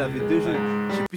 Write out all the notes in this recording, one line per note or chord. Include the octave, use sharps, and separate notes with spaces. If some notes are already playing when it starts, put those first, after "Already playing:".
Already playing: C#2
G#3
G#2
G3